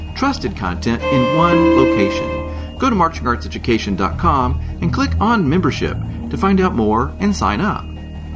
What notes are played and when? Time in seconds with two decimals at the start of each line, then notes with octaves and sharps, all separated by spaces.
1.00 D4 C5
1.53 E4
4.11 E1
4.41 D#1
4.82 B2
5.02 E2
5.21 D#3
5.48 A1
5.67 D1
5.81 A1
6.19 A#3
6.49 G3